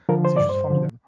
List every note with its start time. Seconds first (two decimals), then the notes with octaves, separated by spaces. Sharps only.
0.09 D3 F3 A#4
0.25 C5
0.37 G2 D5
0.49 C5
0.70 D3 F3